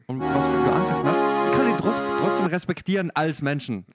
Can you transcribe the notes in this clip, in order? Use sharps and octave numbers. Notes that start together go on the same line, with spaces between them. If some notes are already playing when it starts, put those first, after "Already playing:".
D#2 D#3 A#3 C#4 F#4
C#3 G#3 C#4 F4 G#4
C#3 G#3 C#4 F4 G#4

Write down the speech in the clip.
und was du Ansichten hast. Ich kann dich trotz, trotzdem respektieren als Menschen.